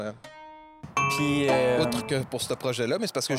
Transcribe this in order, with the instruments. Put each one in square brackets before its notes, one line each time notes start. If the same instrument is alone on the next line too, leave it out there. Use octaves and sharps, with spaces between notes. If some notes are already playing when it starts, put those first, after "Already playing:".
[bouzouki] D#4
[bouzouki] C#3 [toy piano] C#6 [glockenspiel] D7 E7
[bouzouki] A3 C#5 D5 [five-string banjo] E4 G#5